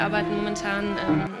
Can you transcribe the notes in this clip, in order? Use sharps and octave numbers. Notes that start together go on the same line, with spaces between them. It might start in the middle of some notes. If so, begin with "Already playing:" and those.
Already playing: E3
F4
E4
D#3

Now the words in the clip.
arbeiten momentan ähm,